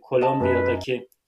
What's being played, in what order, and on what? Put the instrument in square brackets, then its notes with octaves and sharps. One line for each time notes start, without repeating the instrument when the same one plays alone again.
[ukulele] D#5 A5
[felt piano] F#2 [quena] B4